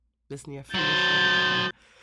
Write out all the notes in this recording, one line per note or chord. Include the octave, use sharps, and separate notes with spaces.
F#3 C5 G6 A6